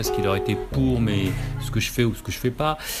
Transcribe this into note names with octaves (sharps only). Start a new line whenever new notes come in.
F#4 G#4 F#5
C#2
A2 C#3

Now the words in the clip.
Est-ce qu'il aurait été pour mais ce que je fais ou ce que je fais pas?